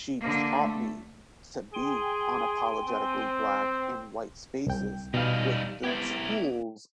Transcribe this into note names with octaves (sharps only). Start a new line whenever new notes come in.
D3 A#3
A3
G#4 G5 G#5 C6
C4
C2 G5
B2 G3 D#4 F5
B3 E4 G4 G#6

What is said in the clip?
she taught me to be unapologetically black in white spaces with the tools